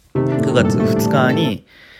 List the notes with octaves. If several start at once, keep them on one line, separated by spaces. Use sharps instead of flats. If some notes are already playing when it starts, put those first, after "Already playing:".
C3 D#3 A3
D4
A2
D#3
G2 A#2
A4
A2 A3
D4
D#3
A4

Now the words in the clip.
9月2日に、